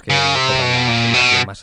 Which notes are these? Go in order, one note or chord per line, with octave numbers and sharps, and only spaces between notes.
C#3
C3
B2
A#2
B2